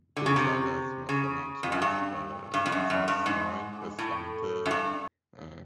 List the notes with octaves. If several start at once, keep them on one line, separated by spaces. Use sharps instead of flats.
D3
C#3
C3
C#3
F2
F#2
G2
G2
F2
F#2
F#2
G2
G#2
A2
F#2
G2